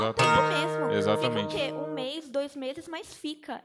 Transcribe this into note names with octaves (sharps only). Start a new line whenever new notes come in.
D#3 A#4